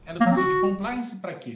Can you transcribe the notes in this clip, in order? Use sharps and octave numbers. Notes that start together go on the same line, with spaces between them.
A#3
F#3
C4
F#4